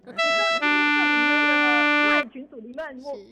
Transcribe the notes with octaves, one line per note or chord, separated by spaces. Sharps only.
E5
D4